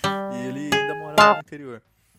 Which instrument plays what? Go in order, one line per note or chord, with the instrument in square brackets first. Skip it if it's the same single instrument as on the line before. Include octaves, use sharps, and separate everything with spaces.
[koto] G3
G#4
[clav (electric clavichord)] G#3 [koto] F5 A5